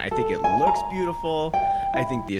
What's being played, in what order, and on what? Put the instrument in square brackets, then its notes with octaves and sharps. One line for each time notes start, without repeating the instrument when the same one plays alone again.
[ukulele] A4
G#5
A#5
G5
E4